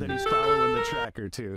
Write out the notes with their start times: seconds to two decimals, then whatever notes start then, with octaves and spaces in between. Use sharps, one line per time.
0.09 G4
0.26 A4
0.43 A4
0.77 A#4